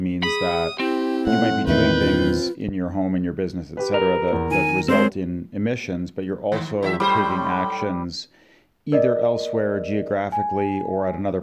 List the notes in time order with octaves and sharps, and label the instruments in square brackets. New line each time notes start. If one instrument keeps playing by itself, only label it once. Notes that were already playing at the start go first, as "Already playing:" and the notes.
[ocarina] G#4 [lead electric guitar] B5 [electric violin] D#6
[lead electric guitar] C4 [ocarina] E4 [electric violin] G4
[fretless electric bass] A2 [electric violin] F#5
[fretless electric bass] E2 A#2 D#3 [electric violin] B4 G6 [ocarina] E5
[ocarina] F4
[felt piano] G4 B4
[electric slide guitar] A#4
[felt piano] E2
[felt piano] D#3 [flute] G#5
[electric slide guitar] G#3 C4 [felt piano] A#4 C#5 [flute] C5
[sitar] D#3
E2 C#5 E5
[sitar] A2 B4 C5 [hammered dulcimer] G3
[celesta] A#4 D5 D#5
G#5